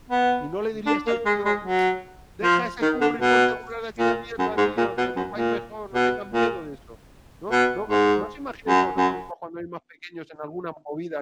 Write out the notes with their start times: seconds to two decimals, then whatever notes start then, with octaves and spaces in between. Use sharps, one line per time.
0.09 B3
0.87 D4
1.07 A#3
1.26 G#3
1.45 G#3
1.65 F#3
2.43 F3
2.82 D#3
3.01 D3
3.21 B2
3.99 A#2
4.39 F#2
4.57 G#2
4.77 A#2
4.98 B2
5.16 F#2
5.36 A#2
5.94 B2
6.34 A#2
7.51 B2
7.90 G#2
8.68 F#2
8.98 F#2